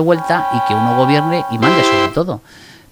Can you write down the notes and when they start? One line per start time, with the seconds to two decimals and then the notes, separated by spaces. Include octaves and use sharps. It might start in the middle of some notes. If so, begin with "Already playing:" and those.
0.14 C#4 G5 B5
1.62 E4 G4 C5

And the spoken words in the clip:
vuelta y que uno gobierne y mande sobre todo.